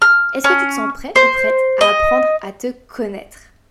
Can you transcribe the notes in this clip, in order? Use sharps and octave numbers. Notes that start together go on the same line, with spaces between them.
F6
C#4
C5
D#5